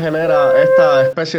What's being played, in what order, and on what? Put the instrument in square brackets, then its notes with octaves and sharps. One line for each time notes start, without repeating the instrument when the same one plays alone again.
[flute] C5